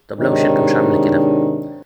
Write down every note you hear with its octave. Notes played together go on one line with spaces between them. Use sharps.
G#2 C3 D#3 D4 C#5